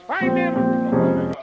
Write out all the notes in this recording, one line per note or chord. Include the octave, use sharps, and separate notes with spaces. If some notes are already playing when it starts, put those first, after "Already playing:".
A#2 F3 C4 G4
A#2 F3 C4 G4
F2 C3 F3 G#3 C#4